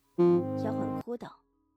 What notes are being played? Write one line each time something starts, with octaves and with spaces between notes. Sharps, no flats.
G#2 D#3 F3 C4